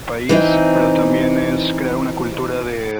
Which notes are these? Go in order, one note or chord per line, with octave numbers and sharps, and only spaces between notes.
E3 C4 D#4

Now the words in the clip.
país, pero también es crear una cultura de